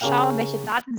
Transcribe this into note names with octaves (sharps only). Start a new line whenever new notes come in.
C#3 C#4 G4 A#4 F5 G5